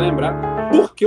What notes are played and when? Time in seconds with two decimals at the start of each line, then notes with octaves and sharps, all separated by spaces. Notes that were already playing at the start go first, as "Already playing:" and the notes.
Already playing: D2 D3 A3 E4 G#4
0.30 G#4
0.43 G#4
0.57 A3 A4
0.70 G#3 B3 D4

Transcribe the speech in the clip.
lembrar, porque